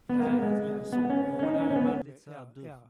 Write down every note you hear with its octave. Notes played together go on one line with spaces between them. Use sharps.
B3
A#3
B3
G#3
B3
C#4
C#4
D#4
C#4
C#4
B3